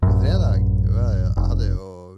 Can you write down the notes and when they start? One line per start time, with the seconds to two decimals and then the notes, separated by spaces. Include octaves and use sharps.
0.03 A1 F#2
1.37 F1